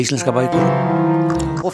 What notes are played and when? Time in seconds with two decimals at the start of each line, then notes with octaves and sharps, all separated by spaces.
0.17 F3
0.52 C#3 E3 F#3
0.85 D#3 F3
1.32 C#2 D#3